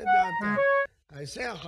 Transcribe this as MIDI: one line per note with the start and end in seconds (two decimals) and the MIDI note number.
0.06 0.22 78
0.24 0.36 82
0.41 0.55 56
0.57 0.80 73